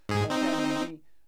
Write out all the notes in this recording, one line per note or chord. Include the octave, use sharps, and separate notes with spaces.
G#2 G#4
C4 D#4